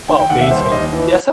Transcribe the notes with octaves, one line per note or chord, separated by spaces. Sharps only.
D#3 G5
G5
D#2 F#5
E5
G3 C5
C5
D#2 D#5
E3